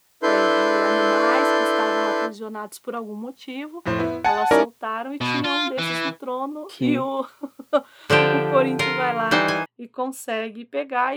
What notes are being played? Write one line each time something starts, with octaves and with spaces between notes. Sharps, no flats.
D4 E4 A4 B4 C6 G6
F2 A2 C5
B3 E4
F#5 G#5 A5 C#7
G3 C#4 D#4 E4 A#4 D5
B2
F4
E3
D3 F3 D4 G4
F4 A#4
E3 G3 D#4 C5
G#5